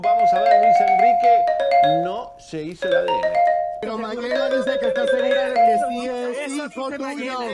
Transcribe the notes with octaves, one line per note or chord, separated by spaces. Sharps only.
F5
F5
C#5
F5
D#5
F5
F#5
F#5
F5
F5
D#5
C#5
F5
C#5
C#5
C5
A#5
D#5
F5
D#5
D#5
C#5
C5
C#5
C5
C#5
C5
C#5
C#5
F5